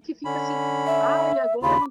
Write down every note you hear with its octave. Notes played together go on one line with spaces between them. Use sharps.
D3 C#4 B5
E5
D#2 C#3 F4 B5